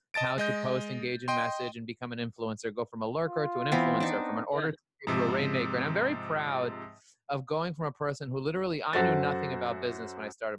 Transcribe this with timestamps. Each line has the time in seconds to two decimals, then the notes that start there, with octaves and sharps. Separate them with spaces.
0.14 D#5 A5 A6 D7
0.38 G#3 D#5 G6
1.28 D#5 G5 C6
3.24 F4
3.72 E3 B3 C4
4.00 D4 D#4
5.07 G#2 C3 F3
8.93 F#2 F#4 A4 C5 A6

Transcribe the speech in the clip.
how to post, engage in message, and become an influencer. Go from a lurker to an influencer, from an order yeah. to a rainmaker. And I'm very proud of going from a person who literally I knew nothing about business when I started